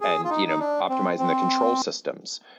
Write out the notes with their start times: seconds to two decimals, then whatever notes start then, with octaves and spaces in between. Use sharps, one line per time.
0.01 G#4
0.24 F4
0.30 D#4
0.48 D#4
0.59 D4
0.89 C4
1.18 C4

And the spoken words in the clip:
And you know, optimizing the control systems